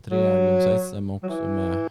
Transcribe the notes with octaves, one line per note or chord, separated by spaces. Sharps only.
F#3
F#3
E3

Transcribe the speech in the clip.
tre älgjons-SM också med,